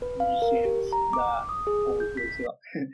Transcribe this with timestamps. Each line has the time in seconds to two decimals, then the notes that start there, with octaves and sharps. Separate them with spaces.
0.02 B4
0.20 F5
0.42 A#4
0.65 G4
0.93 A#5
1.13 D6
1.49 D#6
1.67 G#4
2.00 G6
2.17 B6